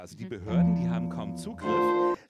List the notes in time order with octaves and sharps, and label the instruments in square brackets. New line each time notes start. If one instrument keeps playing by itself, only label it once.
[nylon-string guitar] E2 F3
[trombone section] D#3 D4 F4 [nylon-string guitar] A3 F#5 [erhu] C5